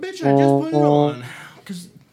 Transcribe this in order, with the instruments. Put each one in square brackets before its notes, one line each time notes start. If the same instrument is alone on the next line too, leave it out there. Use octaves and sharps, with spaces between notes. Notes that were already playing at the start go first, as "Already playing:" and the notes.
[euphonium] C#3
D3